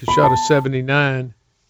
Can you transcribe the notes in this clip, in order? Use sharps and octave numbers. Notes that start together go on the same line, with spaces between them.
B5
A5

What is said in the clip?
I shot a 79,